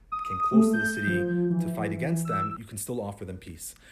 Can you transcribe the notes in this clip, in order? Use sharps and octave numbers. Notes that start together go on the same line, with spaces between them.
D#6
A3
G6
F3
E3
E6